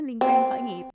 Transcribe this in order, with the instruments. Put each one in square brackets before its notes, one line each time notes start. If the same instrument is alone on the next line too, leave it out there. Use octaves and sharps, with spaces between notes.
[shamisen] C4